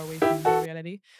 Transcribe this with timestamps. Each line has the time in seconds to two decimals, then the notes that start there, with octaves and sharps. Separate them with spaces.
0.22 E4 G4
0.45 F#4 A4